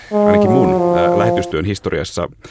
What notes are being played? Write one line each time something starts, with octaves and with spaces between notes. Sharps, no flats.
G#3
F#3
F3